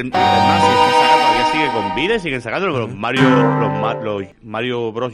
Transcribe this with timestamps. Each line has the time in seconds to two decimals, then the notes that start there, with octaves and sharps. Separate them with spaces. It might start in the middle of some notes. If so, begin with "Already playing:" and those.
0.14 G2 B3 D#4 C#5 F#5 G5
0.63 B4
3.16 D3 G3 C4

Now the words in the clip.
Es más, esta saga todavía sigue con vida y siguen sacando los Mario, los, Ma- los Mario Bros.